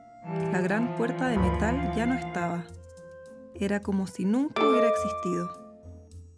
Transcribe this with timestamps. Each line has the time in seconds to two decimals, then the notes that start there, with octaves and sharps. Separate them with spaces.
0.24 E3 G3 A5
0.65 E3 F3
1.36 D2 G2 B5
1.76 F5
4.56 A3 A4 D6
4.70 F4 D#5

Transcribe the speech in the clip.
La gran puerta de metal ya no estaba. Era como si nunca hubiera existido.